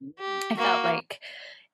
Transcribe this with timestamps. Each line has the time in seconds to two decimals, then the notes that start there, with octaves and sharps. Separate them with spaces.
0.20 G4
0.57 A#3 F#4